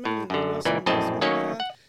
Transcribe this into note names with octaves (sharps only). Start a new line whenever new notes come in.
A2
F#2 D3
C#2 A#2 E3 D5
A#1 F#2 A2 C4 D#5 A5
D#3 F#3 A#3 C#4 C#5
F#5